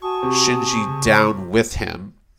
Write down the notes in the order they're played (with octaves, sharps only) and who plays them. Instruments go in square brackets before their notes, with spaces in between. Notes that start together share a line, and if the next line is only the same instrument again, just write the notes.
[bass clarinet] F#4 [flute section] G#5 A5 D#6 [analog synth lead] C#6
[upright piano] C3
[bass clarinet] C#3